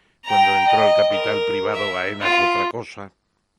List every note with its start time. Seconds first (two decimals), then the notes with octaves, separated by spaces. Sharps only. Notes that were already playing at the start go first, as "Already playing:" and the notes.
0.24 G5 A#5
0.67 D#5
1.12 A#4
1.73 E5
2.21 F4